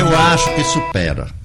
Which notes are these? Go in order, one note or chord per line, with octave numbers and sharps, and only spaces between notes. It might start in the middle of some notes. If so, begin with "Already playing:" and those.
Already playing: E5
B4
E4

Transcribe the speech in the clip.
eu acho que supera.